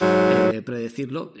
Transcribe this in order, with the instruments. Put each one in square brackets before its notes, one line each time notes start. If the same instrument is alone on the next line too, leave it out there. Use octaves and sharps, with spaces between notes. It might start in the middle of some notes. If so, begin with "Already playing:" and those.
Already playing: [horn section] G#2 F#3